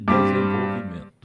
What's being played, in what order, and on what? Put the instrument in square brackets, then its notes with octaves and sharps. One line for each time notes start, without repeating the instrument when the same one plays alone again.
[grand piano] G2 G3 C4 D6